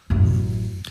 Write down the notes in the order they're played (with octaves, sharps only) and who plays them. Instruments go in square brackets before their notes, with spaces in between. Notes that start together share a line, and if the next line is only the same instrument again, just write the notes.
[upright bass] A1 F#2